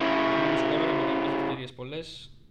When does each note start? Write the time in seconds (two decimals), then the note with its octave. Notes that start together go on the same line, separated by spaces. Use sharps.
0.01 C#3 E4